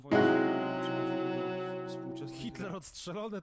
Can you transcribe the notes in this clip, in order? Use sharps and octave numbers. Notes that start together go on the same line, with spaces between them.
C3 F#3 G#3 C#4 D#4 E4 F#4